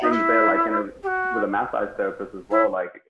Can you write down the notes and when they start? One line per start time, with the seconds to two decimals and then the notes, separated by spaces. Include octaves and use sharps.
0.01 D#4
0.11 E4
1.03 G4
1.07 F#4
2.51 E4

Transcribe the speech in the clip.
things there, like you know, with a massage therapist as well, like